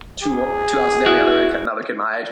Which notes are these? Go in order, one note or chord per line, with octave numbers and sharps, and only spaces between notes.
G#4
E4 F#4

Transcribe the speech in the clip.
Two, two houses down the other way, another kid my age.